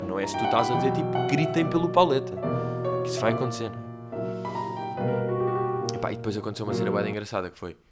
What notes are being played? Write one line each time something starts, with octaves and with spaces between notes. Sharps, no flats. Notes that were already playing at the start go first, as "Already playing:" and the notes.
Already playing: G2 E3 A#3 C#5
A#5
G5
F#5
B5
E2 B2 F#3 G5
F#5
E5
B2 F#3 A#3 D5
C#5
E5
E2 B2 A#3 D5
C#5
E5
A#2 A#3 D5
A#2 F#3 A#3 E5
B5
A#5
G5
B2 G3 A#3 B4
A#4
F#4
G4
F#4
G4
A#2 A#3
A#2 F#3 A#3